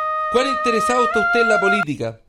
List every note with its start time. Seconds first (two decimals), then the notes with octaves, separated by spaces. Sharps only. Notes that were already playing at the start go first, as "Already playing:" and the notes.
Already playing: D#5
1.12 F5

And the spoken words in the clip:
¿Cuán interesado está usted en la política?